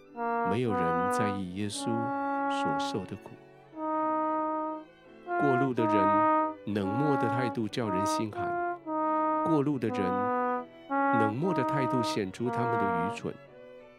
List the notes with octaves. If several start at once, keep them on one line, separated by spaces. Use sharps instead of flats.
A#3
B3
C#4
D#4
F4
D#4
C#4
D#4
F4
D#4
B3
C#4
D#4
A#3